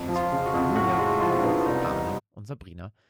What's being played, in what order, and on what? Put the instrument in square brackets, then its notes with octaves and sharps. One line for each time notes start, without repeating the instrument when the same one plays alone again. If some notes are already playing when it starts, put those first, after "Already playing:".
Already playing: [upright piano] F2
F3
[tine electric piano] F4
[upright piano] C#3
[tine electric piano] F#4
[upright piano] F2
[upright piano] A2 [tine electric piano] F#4
[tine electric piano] E4
[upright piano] G#3 [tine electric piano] F4
[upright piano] F3 [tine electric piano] F4
[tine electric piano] D4
[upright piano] B3 [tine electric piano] D#4
[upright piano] C2 [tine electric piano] D#4
[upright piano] G3